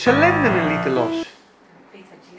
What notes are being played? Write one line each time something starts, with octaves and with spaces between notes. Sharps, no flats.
G#1
A#1
E4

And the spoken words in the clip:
Zijn lendenen lieten los.